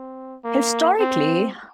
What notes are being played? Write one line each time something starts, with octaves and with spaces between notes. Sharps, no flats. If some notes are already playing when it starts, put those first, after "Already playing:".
Already playing: C4
A#3
C4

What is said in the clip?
Historically,